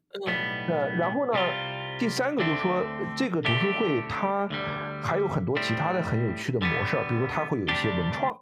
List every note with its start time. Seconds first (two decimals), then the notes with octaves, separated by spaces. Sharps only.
0.27 B1 A2 G3 B3
1.33 C2 C3 G3 C4 F4
2.39 D2 D3 A3 C4
3.45 D3 A3 C4 G4
4.50 D2 D3 G3
5.57 A2 G3 C4
6.62 D3 G3 B3
7.69 D2 C3 G3 D4 G4